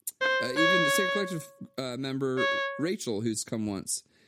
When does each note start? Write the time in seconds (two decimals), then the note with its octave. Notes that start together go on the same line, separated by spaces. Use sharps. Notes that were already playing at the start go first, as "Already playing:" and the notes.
0.21 C5
0.57 C#5
2.38 C#5